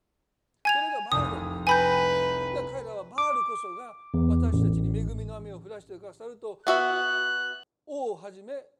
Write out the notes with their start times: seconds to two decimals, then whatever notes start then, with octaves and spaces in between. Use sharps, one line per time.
0.65 G#5 G#6 F7
1.12 F1 C2 D#6
1.67 B4 G5 G#5 A#5 B5 G6
3.18 D6
4.14 E2
4.53 A1
6.67 B3 F#4 E5 F#6